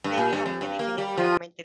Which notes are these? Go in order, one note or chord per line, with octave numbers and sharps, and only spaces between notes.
G2
A#2
G2
F2
G2
A#3
G3
F3 F4